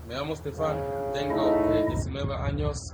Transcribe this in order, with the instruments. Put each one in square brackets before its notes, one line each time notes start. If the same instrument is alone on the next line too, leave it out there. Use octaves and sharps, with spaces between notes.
[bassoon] C#3
[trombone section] A3 D#4 [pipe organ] E4 D#5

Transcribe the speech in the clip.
Me llamo Stefan, tengo eh, 19 años,